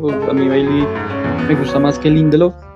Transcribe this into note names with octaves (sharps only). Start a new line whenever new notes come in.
G#3
A4
F#3
G#4
F#2
A3
G#2
C#4
E2
B3
F#3
C#5